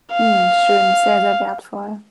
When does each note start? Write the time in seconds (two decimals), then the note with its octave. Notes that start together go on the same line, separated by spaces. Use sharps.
0.13 F5